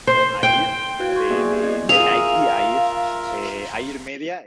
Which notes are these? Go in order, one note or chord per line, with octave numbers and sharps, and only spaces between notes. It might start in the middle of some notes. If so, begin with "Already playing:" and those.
C5
G5
E4 F#4 B4 F5 F#6 G#6
C6 C#6 G6 G#6
A#3 B3 G#4 D5 E5 G#5
C#4 E4 D5 D#5 G#6
F4 G#4 A#4 E5 F5 F7